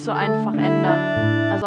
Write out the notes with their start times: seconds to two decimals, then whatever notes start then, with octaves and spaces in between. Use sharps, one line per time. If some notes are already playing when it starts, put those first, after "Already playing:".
Already playing: D3
0.15 A4
0.21 A3
0.54 D3
0.61 E4
0.85 D4 E4
1.17 A2